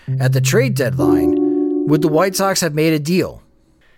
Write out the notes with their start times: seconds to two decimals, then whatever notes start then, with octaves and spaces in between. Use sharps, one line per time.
0.08 C3
0.99 D4 F4 F#4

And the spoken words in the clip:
at the trade deadline. Would the White Sox have made a deal?